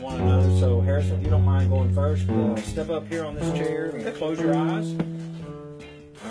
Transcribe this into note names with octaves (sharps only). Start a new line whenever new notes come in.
E2
F#2
F#2
A2
G#2
G#2
D3
E3
D3
E3
D3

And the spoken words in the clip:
one another. So, Harrison, if you don't mind going first, uh, step up here on this chair and close your eyes. All